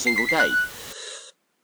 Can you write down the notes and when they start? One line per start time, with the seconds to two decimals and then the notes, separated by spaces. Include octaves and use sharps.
0.07 C7
0.18 B6
0.29 C7
0.40 F#6